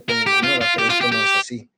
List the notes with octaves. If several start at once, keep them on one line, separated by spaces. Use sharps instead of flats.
A#4
G4
F4
F4
G4
F4
G4
G4